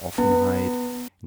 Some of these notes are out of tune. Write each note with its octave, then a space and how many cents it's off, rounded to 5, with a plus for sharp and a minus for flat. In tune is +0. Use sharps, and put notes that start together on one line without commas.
B3 +0 A#5 -45